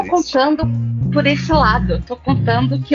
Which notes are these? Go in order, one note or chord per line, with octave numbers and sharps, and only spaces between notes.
A#2 A#3
C3 F#3
B1 E3 F#3
A2 C#3 F3
C3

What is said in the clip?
Triste. contando por esse lado. Eu tô contando que